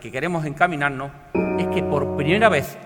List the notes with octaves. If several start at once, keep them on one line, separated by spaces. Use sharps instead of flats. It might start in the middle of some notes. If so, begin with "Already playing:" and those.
F#2 F#3 D#4 A4 D7 D#7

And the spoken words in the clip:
que queremos encaminarnos es que por primera vez